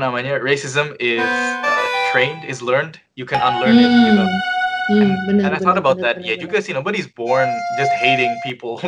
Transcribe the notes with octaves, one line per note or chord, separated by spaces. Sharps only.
B3 C5
D5 A5
B4
G5
F#5 G#5
F5